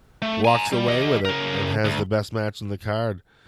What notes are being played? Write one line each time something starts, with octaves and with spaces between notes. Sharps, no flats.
A3
G#5 A#5
G3
G4 D#5
C#3 A#4
D2